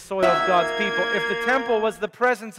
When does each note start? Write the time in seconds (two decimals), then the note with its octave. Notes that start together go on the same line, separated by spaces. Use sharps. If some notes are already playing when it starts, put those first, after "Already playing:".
0.23 D#3 A#3 F4 F#4 E5 G#6